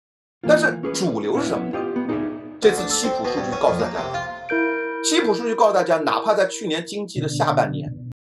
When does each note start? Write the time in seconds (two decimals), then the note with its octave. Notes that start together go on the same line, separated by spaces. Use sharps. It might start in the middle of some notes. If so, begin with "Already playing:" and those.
0.44 E3 A#3 F4
0.83 C#4 G#4 B4
1.35 B3 C#4 E4 D#5 E5
1.73 F4 G4 D#5
1.96 B3
2.09 D#4 G#4 A4 C#5 D5 E5
2.63 D2
2.78 D4
2.90 A4
3.04 C4
3.25 B2
3.37 G2
3.52 C#4
3.68 F2
3.79 A#3
3.98 C3
4.14 F4
4.49 E4 A#4 G6 D7
7.16 B2 D3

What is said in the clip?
但是主流是什么呢？这次七普数据告诉大家了呀。七普数据告诉大家，哪怕在去年经济的下半年，